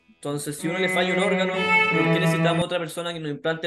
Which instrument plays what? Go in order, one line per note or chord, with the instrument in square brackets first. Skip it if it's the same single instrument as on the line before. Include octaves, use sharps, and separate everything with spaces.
[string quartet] F#3
A4
E3